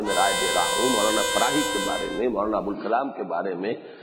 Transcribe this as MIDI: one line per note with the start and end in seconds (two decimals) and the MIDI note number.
0.04 2.26 71
0.04 2.26 72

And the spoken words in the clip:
میں رائے دے رہا ہوں، مولانا فراہی کے بارے میں، مولانا ابوالکلام کے بارے میں۔